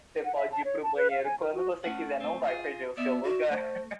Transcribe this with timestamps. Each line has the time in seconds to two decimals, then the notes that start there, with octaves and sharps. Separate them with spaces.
0.25 F#5
0.37 E5
0.52 A5
0.65 C#5
0.83 A5
0.97 B4
1.10 F5
1.25 G#5
1.41 A#4
1.54 F#4
1.84 A3 C#4 F#5
2.20 A3 C4
2.47 F4 G#4
2.97 B3 D5 E5
3.24 F#4
3.50 A3 C5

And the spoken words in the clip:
Você pode ir pro banheiro quando você quiser, não vai perder o seu lugar.